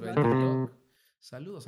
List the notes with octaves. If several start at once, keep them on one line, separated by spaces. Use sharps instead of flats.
D3
A#2
C3